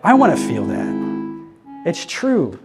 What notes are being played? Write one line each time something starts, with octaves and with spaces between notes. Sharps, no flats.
G#1 E4
C#4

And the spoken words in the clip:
I want to feel that. It's true.